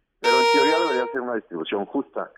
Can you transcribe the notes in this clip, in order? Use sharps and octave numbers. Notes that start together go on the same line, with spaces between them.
A#4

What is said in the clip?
Pero en teoría debería ser una distribución justa.